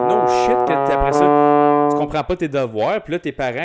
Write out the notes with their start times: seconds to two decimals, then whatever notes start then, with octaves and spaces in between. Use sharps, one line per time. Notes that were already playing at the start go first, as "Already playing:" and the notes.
Already playing: B2
0.67 C#3
1.12 D3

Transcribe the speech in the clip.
No shit, que t'es- après ça, tu comprends pas tes devoirs, puis là, tes parents,